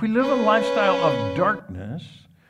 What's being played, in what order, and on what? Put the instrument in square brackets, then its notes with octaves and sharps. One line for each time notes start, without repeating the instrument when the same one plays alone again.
[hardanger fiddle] C#4 B4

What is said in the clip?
we live a lifestyle of darkness,